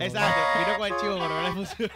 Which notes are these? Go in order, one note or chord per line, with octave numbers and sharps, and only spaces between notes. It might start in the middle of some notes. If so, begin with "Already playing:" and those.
C#5 D#5 F5 A#5 B5 C#6
F4 G#4 C#5
G4 B5 C#6